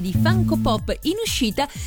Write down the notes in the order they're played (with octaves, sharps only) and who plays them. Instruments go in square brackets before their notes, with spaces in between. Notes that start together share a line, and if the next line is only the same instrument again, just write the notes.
[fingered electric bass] A2